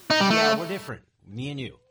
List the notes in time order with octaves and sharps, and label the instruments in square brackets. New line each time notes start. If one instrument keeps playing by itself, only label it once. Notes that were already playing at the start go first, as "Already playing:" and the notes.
[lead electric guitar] D#4
G3
A3